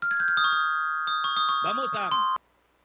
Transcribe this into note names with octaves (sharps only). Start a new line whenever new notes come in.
F6
G#6
G6
F6
D#6
C#6
D#6
D#6
C#6
D#6
C#6
C6